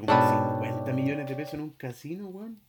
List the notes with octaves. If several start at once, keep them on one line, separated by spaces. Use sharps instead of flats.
G#2 B2 D4 A4 B4 C#5 D5 G5